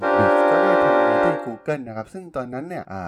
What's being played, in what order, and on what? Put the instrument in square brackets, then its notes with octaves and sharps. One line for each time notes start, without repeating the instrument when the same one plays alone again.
[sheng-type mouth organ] C#4 D4 F4 G4 A#4 C5